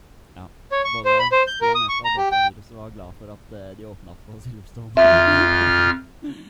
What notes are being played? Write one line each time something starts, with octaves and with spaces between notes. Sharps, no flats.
C#5
C#6
C5
B5
C5
G6
A#4
D#6
C#6
A#5
G4
G5
F2 F4 E5 F6